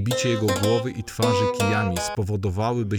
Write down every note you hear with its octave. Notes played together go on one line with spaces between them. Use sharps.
C4
C4
C#4
C4
B3
A#3
G#3